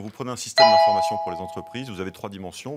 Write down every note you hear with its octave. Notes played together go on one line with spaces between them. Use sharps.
E5 G#5 B5